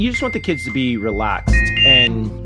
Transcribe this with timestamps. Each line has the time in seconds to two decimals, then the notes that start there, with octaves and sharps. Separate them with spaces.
0.14 C7
1.53 A#6 D#7
1.77 C7 F7